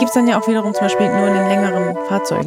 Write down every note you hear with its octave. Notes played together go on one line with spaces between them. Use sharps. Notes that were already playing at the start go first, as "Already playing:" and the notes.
Already playing: A4 E5 B5
F#4 B4 D5 F#5
D4 B4 E5 B5